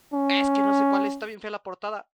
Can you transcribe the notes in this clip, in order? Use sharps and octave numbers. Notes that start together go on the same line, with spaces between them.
C#4